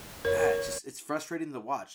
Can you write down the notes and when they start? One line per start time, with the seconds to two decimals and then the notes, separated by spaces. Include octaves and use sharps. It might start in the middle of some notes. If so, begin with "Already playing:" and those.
0.25 A#4 C#5